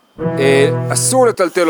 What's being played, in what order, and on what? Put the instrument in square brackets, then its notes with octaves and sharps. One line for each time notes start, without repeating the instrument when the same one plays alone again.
[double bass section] B2 E3